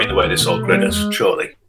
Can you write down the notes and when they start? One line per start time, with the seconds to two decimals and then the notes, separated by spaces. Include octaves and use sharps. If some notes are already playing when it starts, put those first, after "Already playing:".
Already playing: B3
0.09 C#2
0.25 D#3
0.41 B2 A3
0.56 B2
0.65 G3
0.72 A#3
0.88 E2 G#3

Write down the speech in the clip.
been the way they sold critters, surely.